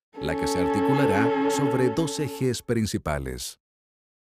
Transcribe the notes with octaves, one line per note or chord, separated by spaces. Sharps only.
C#4 A4